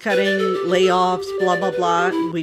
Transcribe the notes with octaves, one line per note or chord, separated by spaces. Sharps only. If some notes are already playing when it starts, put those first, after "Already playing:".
B4
D5
A4
G4
G4
A4
G4
G4
D5
D5
B4
B4
A4
G4
E4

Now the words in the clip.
cutting, layoffs, blah, blah, blah, we